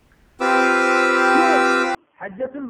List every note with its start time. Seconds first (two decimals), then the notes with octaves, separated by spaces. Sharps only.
0.41 C4 F4 G4 B4 D6 E6